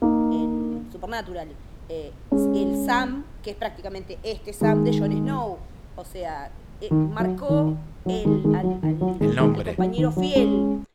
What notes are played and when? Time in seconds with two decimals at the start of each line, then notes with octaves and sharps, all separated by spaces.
0.02 A#3 D#4
2.32 G#3 C#4
4.61 D#3 G#3
6.91 D#3
7.20 F#3
7.49 D#3
8.06 F#3
8.25 D#3 G#3
8.44 D#3 G#3
8.63 F#3
8.83 D#3
9.01 F#3
9.21 D#3 G#3
9.40 D#3 G#3
9.78 F#3
9.98 D#3
10.17 F#3
10.36 G#3 C#4